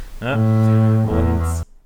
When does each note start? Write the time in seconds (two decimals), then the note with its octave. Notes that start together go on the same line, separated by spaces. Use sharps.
0.30 A2
1.08 E2